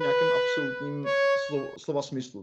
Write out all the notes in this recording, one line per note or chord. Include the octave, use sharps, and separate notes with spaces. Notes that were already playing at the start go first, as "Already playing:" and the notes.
Already playing: B4
C#5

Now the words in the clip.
nějakém absolutním slova, slova smyslu.